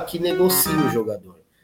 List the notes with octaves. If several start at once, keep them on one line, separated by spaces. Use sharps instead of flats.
F#4
C#3 A#5 C6
D#2 F#3 G3 D#4 A6
E3 A3 G5